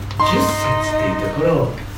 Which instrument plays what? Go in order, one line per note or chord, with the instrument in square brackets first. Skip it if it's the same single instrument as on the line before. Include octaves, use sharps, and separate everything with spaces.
[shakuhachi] D#4 [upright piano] C6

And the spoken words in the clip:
10節というところを